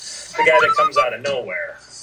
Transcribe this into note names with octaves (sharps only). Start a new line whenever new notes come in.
A#5
B5
F6
E6
D6
D#6
D6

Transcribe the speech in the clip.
the guy that comes out of nowhere,